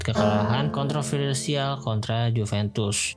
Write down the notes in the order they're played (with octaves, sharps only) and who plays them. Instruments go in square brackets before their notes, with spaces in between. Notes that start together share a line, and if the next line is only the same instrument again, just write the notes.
[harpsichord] F3 G#3 A3